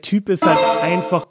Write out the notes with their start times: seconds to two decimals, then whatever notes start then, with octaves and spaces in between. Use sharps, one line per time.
0.42 D#4
0.49 A3
0.55 C5
0.62 A3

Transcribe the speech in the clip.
Typ ist halt einfach